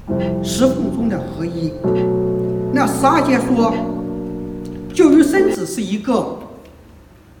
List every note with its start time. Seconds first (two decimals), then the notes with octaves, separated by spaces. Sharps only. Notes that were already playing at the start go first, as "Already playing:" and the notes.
0.07 F2 C3 E3 G3
1.83 B2 F#3 A3
3.59 F#3 A#3 D4
5.35 A3 C4 D#4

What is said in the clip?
侍奉中的合一。那十二节说，就如身子是一个，